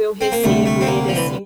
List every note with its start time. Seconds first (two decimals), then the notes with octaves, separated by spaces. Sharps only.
0.21 C4
0.32 A#3
0.44 D2 C3 G3 A3
0.66 A3
0.81 C4
0.87 A#3
1.08 F3
1.16 E3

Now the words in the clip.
eu recebo ele assim